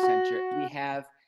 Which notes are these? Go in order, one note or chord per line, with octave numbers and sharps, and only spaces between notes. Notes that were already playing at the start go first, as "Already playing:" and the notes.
Already playing: F#4